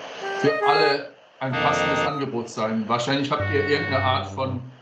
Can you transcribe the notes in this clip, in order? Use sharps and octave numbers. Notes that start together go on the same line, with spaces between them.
G4
D#5
G#4
F2 D#3 A#3 D4 D#4 D#6
G2 F#4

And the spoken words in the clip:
für alle ein passendes Angebot sein. Wahrscheinlich habt ihr irgendeine Art von